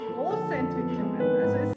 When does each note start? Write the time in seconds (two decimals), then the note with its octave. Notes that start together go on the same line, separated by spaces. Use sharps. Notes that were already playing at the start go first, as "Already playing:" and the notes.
Already playing: A#3 A4
0.08 F3
0.31 D3 A4
0.53 F2
0.75 B3
0.98 G#3
1.20 D#3 B4
1.43 G#2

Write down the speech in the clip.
große Entwicklungen. Also es